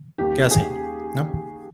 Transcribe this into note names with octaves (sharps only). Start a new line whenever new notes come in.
D#2 D#3 G4
G#4